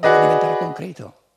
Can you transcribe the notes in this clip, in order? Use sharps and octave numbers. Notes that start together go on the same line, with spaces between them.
F#4 G#4 B4 D5 D#5